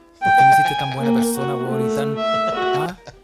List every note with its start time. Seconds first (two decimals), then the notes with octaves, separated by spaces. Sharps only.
0.22 G5
0.66 G#5
0.99 A#3
1.36 F#4
1.69 A3
2.18 E5
2.54 F#4